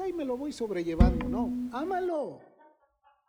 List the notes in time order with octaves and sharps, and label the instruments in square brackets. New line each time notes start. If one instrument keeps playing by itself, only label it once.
[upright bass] B3